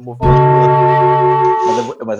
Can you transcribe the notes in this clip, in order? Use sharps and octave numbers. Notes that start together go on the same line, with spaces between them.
C#3 C#4 F#4 A4 D#5